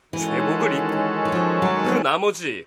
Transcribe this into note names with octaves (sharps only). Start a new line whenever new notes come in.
D#3 E3 G#3 C#4 F#4 A4
E3
F3
F#3
B3